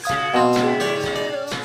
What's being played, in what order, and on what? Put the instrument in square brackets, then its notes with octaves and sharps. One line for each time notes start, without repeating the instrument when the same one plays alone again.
[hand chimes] F5 D#6 G#6
[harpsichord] B2 C4 [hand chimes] F#5
[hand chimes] G#4 G5
[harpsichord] G4 C#5 D5
D5